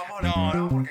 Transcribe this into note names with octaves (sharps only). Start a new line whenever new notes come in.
F2
F#2
F3
C3